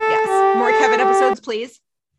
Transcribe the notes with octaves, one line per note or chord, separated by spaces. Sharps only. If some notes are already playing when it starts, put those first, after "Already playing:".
Already playing: A4
G4
A4
G4